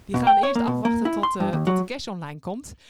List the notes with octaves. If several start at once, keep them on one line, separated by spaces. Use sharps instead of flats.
B2
G5
C#5
A#3
B2
A#3
E4
C6
G2
D#2
F#3